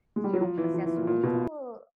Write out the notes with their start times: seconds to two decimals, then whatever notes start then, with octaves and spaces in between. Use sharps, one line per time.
0.16 G#3
0.24 G3
0.33 F#3
0.41 F3
0.58 E3
0.74 F3
0.86 E3
0.97 A#2
1.07 A#2
1.23 B2